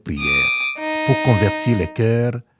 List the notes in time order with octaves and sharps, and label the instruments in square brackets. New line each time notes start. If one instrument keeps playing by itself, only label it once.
[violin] D6 D#6
D#4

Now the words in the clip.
prière pour convertir les cœurs